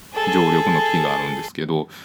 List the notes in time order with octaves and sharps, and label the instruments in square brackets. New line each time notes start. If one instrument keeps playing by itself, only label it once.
[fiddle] G#4 A4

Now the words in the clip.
常緑の木があるんですけど